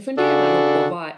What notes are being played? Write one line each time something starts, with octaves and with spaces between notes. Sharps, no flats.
C#3 D4 F#4 A4